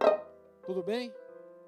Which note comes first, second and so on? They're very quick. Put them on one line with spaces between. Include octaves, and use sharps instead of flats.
C5 E5 D#5